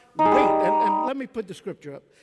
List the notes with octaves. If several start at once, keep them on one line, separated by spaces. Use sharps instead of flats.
D#4
G#4
G3